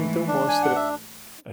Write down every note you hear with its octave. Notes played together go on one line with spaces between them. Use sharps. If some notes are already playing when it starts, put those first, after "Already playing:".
Already playing: G#2 E3 A3
D4
G#5
F#5
E5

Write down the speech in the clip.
então mostra a